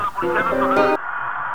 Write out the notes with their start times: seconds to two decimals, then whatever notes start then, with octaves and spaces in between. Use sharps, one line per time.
0.22 F3 B4
0.37 C5
0.51 C4 G4 C#5 D5
0.76 D#4 G4 G#4